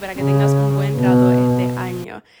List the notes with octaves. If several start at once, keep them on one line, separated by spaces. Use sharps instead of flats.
C#3
B2